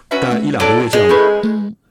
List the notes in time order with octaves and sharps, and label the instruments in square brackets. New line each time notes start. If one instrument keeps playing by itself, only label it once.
[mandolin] C#4 F#4 B4 E5
[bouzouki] F#3 [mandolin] E4 A4 D5 A5
[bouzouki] G#3
[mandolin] A3 C#4 E4 B4